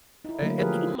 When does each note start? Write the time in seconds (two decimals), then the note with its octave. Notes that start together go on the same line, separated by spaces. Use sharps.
0.25 D#4 E4
0.42 D3 F#3 A3 A#3
0.58 F3 G4 G#4 A#4 B4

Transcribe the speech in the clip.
É, é tudo.